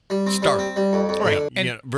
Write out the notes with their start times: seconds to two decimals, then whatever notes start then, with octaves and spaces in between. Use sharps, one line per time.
0.10 G3
0.27 C4
0.42 G3
0.59 C4
0.76 G3
0.93 F2
1.09 F2
1.26 D3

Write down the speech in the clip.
startled. You Right, know, and- you